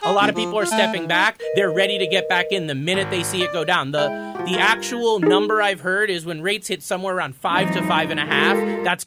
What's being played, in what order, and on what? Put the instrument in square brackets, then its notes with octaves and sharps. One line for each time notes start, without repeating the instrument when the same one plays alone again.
[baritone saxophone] G#4
C#2
F3
F4
A3
E3
D#4
[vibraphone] A#4 B4 D#5
[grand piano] G#1
D5
[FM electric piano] G#3 E4 G5
[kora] F3 G4 [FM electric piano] F#4 G5
[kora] G2 A#4 [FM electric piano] F4 G#6 A#6
[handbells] D#4 G#4
[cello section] F2 G#2 E3 F#3 D#4
G#3 F4 G4 A4 A#4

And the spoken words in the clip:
a lot of people are stepping back. They're ready to get back in the minute they see it go down. The, the actual number I've heard is when rates hit somewhere around five to five and a half, that's